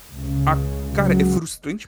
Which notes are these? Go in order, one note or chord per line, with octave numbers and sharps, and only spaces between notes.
C#2 C#3
C#3 F#3